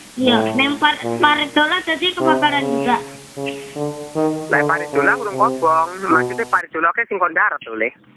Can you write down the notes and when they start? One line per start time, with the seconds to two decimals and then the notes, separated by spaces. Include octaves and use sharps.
0.25 A2
1.03 A#2
2.21 C3
2.59 C#3
3.37 C#3
3.76 D3
4.16 D#3
4.54 D3
4.93 C#3
5.32 C3
6.10 B2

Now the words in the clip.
Iya, neng par Paridola tadi kebakaran juga. Lah paridola urung kobong, maksudnya paridola ke sing kon darat lho le.